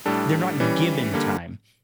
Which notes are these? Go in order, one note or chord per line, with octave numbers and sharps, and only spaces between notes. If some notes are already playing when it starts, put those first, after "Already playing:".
A2 G3 D4 A4
E3 G3 C#4
D3 G3 A#3